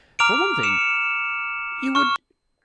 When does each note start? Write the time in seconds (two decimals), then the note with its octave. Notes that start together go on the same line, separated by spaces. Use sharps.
0.19 A#5 D6 F6 D7 F7
0.63 C#7 E7
1.95 C#6 F6